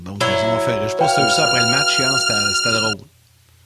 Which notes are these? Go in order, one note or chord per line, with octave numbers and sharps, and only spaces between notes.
F#3 E4
B4 F5 G5 F6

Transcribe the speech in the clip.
Donc, euh, ça m'a fait rire. Je sais pas si tu as vu ça après le match c'était c'était drôle.